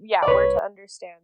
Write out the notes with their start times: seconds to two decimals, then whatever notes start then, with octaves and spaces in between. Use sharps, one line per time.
0.23 D5
0.27 C2 B4 C#5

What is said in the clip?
yeah we're to understand